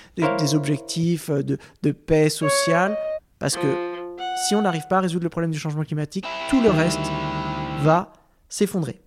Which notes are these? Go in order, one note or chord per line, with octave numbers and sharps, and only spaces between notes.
E4 A#4 C5 C#5 F5
C#5
D#5
F3
F#5
C4 E4
D2 D#3 G3